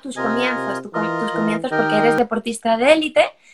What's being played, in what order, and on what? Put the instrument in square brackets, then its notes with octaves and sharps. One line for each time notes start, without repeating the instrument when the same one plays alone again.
[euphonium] C3 [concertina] F4 A#4 D#5 G#5
[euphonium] C3
[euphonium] E3 [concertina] F4 A#4 D#5
[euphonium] E3
[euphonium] D#3 [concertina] G4 A#4 D#5 G5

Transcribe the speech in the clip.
tus comienzos, tu, tus comienzos porque eres deportista de élite